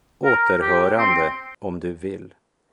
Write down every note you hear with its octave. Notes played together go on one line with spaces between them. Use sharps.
A#4
G4
C4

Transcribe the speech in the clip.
återhörande om du vill.